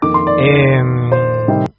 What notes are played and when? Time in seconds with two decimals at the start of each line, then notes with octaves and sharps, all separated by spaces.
0.02 F2 D#3 A#3 D#4 D6
0.14 C6
0.27 D5
1.12 C5
1.48 C3 D#3 G3 C4 D#4